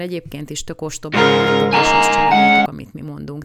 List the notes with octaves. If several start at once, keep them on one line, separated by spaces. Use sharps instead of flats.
G#2 C#3 F4 A#4
A#3 D#4 G#5 A#5
G#3 C#4 F#5